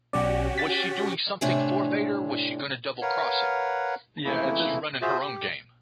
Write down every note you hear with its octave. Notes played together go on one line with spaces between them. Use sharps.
B1 C#4 F#4 G4 D5
A6 B6
A2 C3 D4 C#5 E5 G#5
A#4 B4 C#5 F5 F#5
F2 C#3 E3 A3 A#3 E4
F4 F#4 G#4 C5 E5
G4